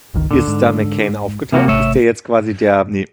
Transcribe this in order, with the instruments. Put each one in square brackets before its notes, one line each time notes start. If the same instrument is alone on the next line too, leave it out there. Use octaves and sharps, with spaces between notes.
[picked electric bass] G1 C#2 D#3
[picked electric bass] D#2 A#2 [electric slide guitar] D3
[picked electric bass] G#2
[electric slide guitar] C3 A#3 F#4
[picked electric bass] G#1 C3 A3 [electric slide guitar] C#5 E5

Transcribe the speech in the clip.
ist da McCain aufgetaucht? Ist der jetzt quasi der Nee.